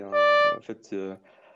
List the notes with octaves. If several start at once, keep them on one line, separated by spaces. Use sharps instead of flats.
D5